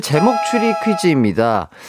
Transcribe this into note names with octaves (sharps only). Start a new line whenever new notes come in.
E5 G#5